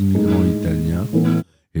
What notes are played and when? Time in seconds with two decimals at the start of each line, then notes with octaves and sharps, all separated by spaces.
0.15 A2 G#3 D#4
1.13 A2 E3 B3